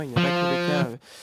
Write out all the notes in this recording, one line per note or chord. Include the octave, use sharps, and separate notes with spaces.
F3